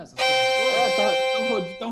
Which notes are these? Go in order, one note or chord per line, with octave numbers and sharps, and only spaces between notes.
C5 G5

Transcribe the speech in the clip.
essas coisas todas. É, tá, tão, rodízio, tão